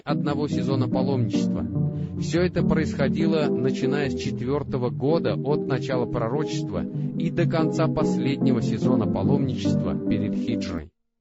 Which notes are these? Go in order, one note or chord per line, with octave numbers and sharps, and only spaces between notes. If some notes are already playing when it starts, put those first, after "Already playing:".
D#3 F#3 B3 D#4
G2
D#3 F#3 B3 D#4
A#2
F#3 A#3 D4
A#2
F#3 A#3 D4
F#2
D3 F3
F#2
D3 F3
F2
D3 F#3 A3
F2
D3 F#3 A3
G3
B3 E4 G4
G3
B3 E4 G4
E2
B2 G#3
E2
B2 G#3
D3
F#3 A#3 D#4 G4
D3
F#3 A#3 D#4 G4
C#3
F3 A#3 D#4 G#4
C#3
F3 A#3 D#4 G#4
D3
G3 B3
D3
G3 B3
C#3
F#3 B3 D#4 G#4
C#3
F#3 B3 D#4 G#4
C3
F3 A3 C4 F4
C3
F3 A3 C4 F4
G2
D3 G3 A#3 D4
G2
D3 G3 A#3 D4
G3
B3 D4
G3
B3 D4